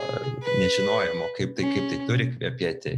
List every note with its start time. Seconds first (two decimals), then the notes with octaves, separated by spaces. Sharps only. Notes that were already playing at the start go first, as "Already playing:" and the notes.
Already playing: G#4
0.43 B4
1.61 C#4